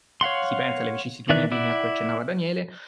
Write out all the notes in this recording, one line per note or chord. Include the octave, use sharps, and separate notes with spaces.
C#5 F5 F#5 C6
D#3 E3 D5 E5 F#6
E4 D5 E5 F#5